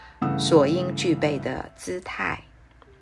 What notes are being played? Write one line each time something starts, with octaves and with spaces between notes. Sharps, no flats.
G2 C#3 E3 A3 F#5 E6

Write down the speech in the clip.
所应具备的姿态。